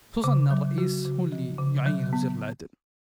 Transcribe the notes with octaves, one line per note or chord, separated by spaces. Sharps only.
C#3
F#3
F#4
C#3
F3
C#3
F#3
B3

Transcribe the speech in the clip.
خصوصا أن الرئيس هو اللي يعين وزير العدل.